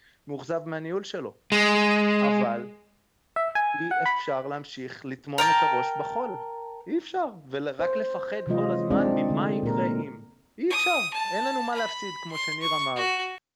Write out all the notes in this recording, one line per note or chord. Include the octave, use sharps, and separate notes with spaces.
G#3
E5
G#5
F#5
B5
A#4 G5 A5
C5
C3 E3 F#3 G#3 F4 D#5
G#3 C4 D4 D#4 G#4 D5
D3 A3
A#2 A#4
D#6
A5
B5
C6
C#6
F#4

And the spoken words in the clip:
מאוכזב מהניהול שלו. אבל אי אפשר להמשיך לטמון את הראש בחול, אי אפשר, ורק לפחד כל הזמן ממה יקרה אם. אי אפשר, אין לנו מה להפסיד, כמו שניר אמר.